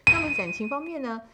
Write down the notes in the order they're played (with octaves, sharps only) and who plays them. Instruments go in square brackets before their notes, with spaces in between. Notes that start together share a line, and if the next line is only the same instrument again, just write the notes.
[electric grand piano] D#7